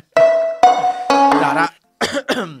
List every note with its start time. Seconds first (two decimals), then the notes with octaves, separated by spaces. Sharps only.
0.17 E5
0.63 F#5
1.10 C#4
1.32 D3